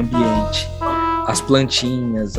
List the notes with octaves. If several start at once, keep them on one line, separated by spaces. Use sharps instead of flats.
E4
D#4
E4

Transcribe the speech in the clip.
ambiente, às plantinhas,